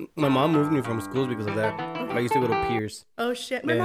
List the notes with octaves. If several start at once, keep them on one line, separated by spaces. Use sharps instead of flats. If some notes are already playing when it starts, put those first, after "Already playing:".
G2 A3
G2
G2
G2
E3 G3
A3
E3 B3
E4
G2 G4
A4
E3
G4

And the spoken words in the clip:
My mom moved me from schools because of that. Okay. I used to go to Pearce, oh shit, my Yeah.